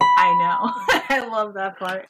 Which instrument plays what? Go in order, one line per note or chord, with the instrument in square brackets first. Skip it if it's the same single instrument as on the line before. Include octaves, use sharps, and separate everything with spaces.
[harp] B5